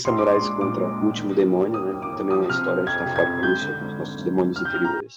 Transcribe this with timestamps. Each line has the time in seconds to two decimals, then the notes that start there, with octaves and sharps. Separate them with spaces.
0.05 A#1 C6
0.18 D6
0.24 D4
0.33 C6
0.42 G#3
0.61 A#2 D6
0.80 G#3
0.99 A#1
1.17 D#3
1.36 A#3
1.55 D#2
1.74 A#3 D#6
1.93 D#2
2.02 D6
2.12 D#2
2.30 F3 D#6
2.49 C3 F6
2.68 C3
2.86 F2 G#6
3.06 C3
3.16 G#6
3.24 F2
3.43 G#1 G6
3.62 D3
3.81 G#1
4.00 G#1
4.18 G#1
4.38 G2
4.56 D#2 F6
4.65 G6
4.74 D#2 F6
4.85 A#5